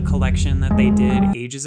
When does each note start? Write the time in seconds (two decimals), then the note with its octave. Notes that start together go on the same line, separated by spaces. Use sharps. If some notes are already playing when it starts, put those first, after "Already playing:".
Already playing: F1 D#2 D3 F#3
0.71 G#3
1.10 G3